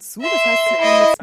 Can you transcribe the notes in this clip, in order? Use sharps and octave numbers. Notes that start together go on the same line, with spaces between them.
E5 C6
E4 D#5